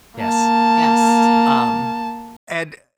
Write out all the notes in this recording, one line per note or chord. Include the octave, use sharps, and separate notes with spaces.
A#3 A5